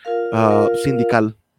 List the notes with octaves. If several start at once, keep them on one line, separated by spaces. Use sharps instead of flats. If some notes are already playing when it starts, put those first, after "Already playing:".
F4 A#4 F5
F4 A#4 F5
F5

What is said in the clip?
Ah, sindical